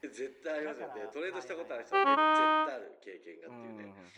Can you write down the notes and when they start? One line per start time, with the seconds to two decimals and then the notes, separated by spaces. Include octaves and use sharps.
1.93 G4
2.05 C#4
2.17 D#4